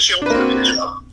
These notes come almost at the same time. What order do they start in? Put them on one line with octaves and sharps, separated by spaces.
D4 B4 A#3 C4 F#4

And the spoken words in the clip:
She always did a good job.